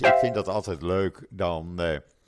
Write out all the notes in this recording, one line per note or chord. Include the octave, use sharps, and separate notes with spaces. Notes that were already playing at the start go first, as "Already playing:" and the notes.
G4 C5 E5 F5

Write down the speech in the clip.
Ik vind dat altijd leuk. Dan,